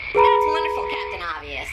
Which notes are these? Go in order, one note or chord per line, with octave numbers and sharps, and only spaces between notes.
G#4 B4 A#5 B5